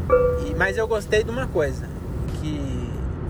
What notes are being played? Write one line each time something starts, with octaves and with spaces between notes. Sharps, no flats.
G#4 B4